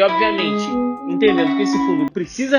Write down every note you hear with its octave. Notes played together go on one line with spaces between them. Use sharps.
E4
G#3 G#4
B3
C#4
F#4
E4
F#4
E4